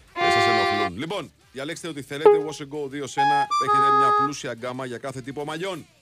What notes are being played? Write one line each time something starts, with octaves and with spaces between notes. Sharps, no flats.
F4 G4
G#4
G#5
D6
G#4